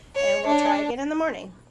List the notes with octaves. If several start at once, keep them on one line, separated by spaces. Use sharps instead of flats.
C#5
D4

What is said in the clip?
and we'll try again in the morning.